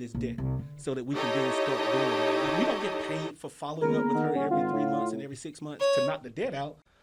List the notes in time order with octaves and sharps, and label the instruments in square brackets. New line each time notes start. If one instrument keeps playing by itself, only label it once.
[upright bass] A#1
C2
D3
[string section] D#4 E4 G4 A4 C#5 D#5
[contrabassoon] C#2 [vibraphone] A#3 B3 G#4 [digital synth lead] A#4
[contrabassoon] D#3 [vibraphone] F#5
[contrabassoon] D#1 [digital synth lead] C#4
[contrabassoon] G#1 [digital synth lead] F4
[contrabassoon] A2
[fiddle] C#5